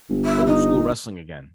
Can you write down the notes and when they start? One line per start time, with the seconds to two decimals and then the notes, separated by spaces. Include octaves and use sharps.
0.09 G1
0.25 E5
0.47 D#4